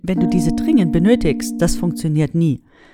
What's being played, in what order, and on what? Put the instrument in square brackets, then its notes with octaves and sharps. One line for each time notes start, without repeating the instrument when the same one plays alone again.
[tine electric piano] A#3 D4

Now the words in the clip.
wenn du diese dringend benötigst, das funktioniert nie.